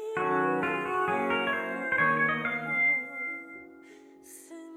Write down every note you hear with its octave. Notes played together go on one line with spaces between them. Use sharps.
D#3 F#3 C#4 F#4
F4
F#4
F#3 A#3 C#4 G#4
A#4
C#5
C5
C5
D#3 A#3 D#4 C#5
C#5
D#5
F5